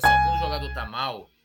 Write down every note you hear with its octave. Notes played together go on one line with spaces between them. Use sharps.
C2 G#5 G#6